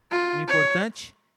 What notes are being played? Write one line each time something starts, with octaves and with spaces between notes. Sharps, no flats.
F4
C#5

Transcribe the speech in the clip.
O importante